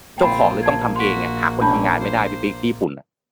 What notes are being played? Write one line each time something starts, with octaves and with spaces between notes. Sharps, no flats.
A#1 A#3 C4 F4 G5 B5
A5 G#6
F#4 C6 B6
C#4 D4 A5 B5
C5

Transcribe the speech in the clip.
เจ้าของเลยต้องทำเองไงหาคนทำงานไม่ได้พี่ปิ๊กที่ญี่ปุ่นอะ